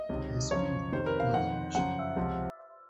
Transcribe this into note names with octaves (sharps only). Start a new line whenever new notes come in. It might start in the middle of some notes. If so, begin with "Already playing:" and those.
Already playing: D#5
C#2 C3 D#3
F#2 C#3 F3 C#5
F2 C3 D#3 C5
A#4
F5
F2 D#3 F#5
F#2 C#3 F3 F#5
C#2 C3 F3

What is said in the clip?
Respire novamente.